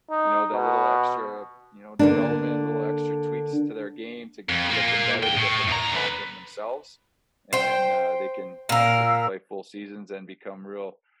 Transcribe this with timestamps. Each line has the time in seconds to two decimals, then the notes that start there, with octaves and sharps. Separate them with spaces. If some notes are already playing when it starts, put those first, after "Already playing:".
0.10 D#4
0.52 B2
1.99 D3 A#3 D4
4.49 F2
4.70 A#3 F4
5.23 E2 G5
5.36 A2
5.68 E2 A#5
5.92 D3 B4
7.53 C5 G5
8.69 A#2 A#4 F5 E6